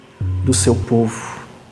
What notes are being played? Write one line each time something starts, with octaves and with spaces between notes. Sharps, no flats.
F#2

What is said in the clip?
do seu povo.